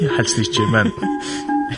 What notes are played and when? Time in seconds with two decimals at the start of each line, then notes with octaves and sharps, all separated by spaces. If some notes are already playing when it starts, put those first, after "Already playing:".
Already playing: G#4
0.10 F4
0.57 F#4
1.03 D4
1.49 D4